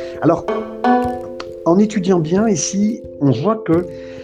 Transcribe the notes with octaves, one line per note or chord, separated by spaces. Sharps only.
A3
B3